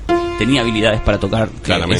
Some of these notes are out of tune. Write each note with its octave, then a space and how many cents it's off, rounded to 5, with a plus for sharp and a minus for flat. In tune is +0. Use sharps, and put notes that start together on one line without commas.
F4 -15